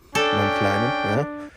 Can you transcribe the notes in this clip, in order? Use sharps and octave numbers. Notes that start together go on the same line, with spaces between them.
C#4 D4 A4 G5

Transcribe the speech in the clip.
in meinem kleinen, ja,